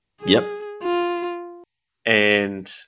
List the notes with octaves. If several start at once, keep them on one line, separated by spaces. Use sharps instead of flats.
G#4
F4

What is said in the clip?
Yep. And